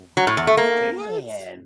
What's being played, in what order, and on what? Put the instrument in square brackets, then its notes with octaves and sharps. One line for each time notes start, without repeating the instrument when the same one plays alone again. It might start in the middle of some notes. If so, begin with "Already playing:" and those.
[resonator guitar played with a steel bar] F#3
A2
E2
A3
A#3